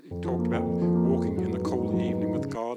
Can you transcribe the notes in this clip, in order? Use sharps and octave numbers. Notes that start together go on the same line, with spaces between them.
F2
F3
A#3
F2
F2
F3
A#3
F2
G#2
F#3
B3
D#4
G#2
F#3
B3
D#4
C#3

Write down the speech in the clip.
talked about walking in the cool of the evening with God.